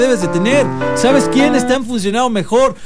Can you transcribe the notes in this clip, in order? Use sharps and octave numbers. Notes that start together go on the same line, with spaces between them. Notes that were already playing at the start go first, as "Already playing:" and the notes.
Already playing: D4 C5
F3
C3
D4 B4
E3 A4
B3 B4